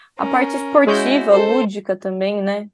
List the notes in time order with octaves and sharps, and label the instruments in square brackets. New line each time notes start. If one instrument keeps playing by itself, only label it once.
[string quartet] C#4 A#4
[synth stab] G#3 C#4 G6 [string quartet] E4 F#4
[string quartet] A4 C5 C6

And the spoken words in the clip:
a parte esportiva, lúdica também, né?